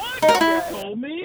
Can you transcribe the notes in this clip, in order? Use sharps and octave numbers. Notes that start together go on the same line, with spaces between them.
D#4
A#4
F#4
E4